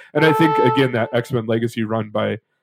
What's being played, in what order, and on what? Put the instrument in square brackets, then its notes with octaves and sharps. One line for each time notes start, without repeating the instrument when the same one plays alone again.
[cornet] A4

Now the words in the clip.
And I think, again, that X Men Legacy run by